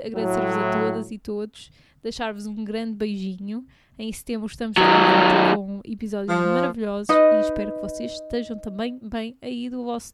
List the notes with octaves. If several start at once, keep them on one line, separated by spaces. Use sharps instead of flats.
A2 F#3
D#3 F#3
F3
D#4 B4 D#5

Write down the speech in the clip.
agradecer-vos a todas e todos, deixar-vos um grande beijinho. Em setembro estamos cá de volta com episódios maravilhosos e espero que vocês estejam também bem aí do vosso